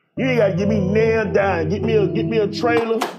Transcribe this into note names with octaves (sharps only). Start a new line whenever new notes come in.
G#2 D#3 G3 D5
D5
D5
F#2 D#3 G3 A#3 C5
B4
A#4
F2 C#3 F3 A3 A4
G4
F#2 D3 G3 A#3 G4
C3 D#3 F#3 F#4
F4
E4
E4
G2 E3 G#3 E4
B2 G#3 D#4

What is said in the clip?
You ain't got to give me nailed down. Get me a, get me a trailer.